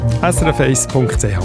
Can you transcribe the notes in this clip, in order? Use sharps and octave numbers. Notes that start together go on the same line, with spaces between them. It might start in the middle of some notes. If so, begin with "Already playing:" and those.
A#2
B1
G#5
D#5
A4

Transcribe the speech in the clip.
srface.ch.